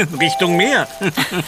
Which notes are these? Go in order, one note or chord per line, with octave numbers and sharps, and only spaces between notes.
C5 E5 G5
A4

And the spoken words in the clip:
Richtung Meer.